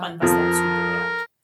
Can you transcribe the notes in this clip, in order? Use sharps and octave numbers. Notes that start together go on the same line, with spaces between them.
F2 F3 A#4